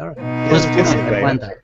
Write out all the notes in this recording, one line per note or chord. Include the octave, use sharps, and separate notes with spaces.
B2 D#4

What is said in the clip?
All right. It was, was planned. I planned